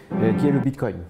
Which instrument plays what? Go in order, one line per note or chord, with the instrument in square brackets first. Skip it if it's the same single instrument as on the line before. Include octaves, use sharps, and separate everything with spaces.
[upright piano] F3 [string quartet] G3
[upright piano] D3